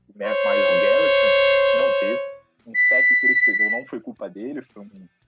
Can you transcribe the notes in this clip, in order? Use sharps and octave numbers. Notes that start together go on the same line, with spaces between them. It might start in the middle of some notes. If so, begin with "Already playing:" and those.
C5 C#5
B6